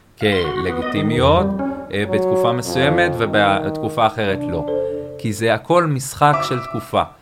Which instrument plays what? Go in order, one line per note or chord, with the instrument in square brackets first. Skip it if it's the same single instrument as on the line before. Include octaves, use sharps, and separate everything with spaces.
[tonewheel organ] F5
C6
F#4
B3
D#5
D#3
F2
G3
C#4
[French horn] F#3
F2
D#3
[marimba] E2 C3 E3 [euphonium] D4
[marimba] A4 C5
[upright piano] E5 D6